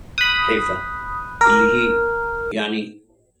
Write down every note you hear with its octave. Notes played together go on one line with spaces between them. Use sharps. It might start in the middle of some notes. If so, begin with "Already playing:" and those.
B5 D#6 F#6 G6
A#4 D6 F6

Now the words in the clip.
حيفا اللي هي يعني